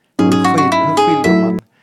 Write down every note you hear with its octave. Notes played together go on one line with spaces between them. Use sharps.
G#2 F#3 C#4 G#4
G#4
F#4
F#4
E4
G#4
F#3 A3 E4 A4 E5